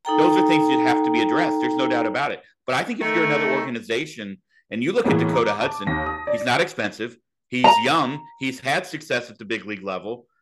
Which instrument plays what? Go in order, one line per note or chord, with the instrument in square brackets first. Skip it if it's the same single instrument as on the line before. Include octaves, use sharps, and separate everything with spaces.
[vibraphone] D#4 A4 G5 A#5
[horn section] D#3 A3
[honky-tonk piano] A2 E3 G#3 A#3 B3
A#5 D6
A5 D6
D#2 A#6
A5 D#6
D5
[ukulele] A#5